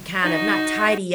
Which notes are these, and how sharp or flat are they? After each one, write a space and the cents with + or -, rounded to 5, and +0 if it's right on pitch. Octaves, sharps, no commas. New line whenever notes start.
D#4 +0 F#4 +0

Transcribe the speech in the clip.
kind of not tidy